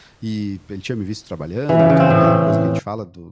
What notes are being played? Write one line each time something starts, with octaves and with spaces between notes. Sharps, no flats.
E3
C#3
C#3
C4
A2